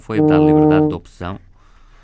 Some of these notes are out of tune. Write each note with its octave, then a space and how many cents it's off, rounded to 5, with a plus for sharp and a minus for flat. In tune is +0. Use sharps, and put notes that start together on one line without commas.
D#3 -35